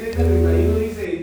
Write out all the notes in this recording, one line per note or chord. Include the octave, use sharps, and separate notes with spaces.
E2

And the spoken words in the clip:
30, 31 dice,